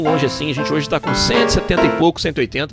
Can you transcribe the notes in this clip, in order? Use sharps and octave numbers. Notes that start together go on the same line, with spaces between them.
E3 C4 F5
A3 C5
G2 A4
G#3 A#3 D4 G4 C#5
A3 C4 E4 F4 A#4